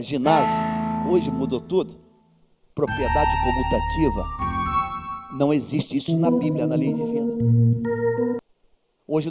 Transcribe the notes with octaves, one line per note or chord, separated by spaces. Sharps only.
E2 A3 E5 A5
G#2 D#4 G5 A5 G6
D1 A#5
D6
F1 F3 G5 C#6
D#2 E6
E3
B3
D#3
A#3
A#2
A#4
B3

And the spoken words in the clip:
ginásio, Hoje mudou tudo. Propriedade comutativa. Não existe isso na Bíblia, na lei divina. Hoje